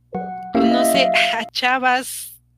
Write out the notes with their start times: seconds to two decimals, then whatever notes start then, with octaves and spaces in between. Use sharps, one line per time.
0.15 F#3 F#5
0.55 A#3 C#4 E4 G4 F5
0.63 E5
0.71 D#5
0.80 E5
0.94 F#3 F5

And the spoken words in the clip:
conoce a chavas